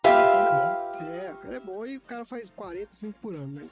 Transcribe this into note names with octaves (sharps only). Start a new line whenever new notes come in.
F4 G4 B4 E5 F5